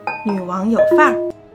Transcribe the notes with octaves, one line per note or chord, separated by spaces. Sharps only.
A5
A#5
D#5
F4